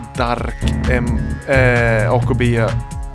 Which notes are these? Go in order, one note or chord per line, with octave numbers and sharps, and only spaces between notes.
A1 D2 C3 A3
E1 A#2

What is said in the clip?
Dark, M, eh, AKB,